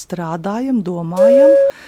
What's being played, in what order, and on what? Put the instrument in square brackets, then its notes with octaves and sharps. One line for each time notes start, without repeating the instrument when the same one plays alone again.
[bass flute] C#5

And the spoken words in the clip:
strādājam, domājam,